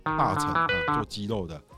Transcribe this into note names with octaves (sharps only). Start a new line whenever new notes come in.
D#3
D3
E3
B4
D3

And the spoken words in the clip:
大成啊，做鸡肉的，